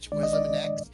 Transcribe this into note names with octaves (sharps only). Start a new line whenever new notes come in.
D#3 G#3 D4 D5
D#5
D5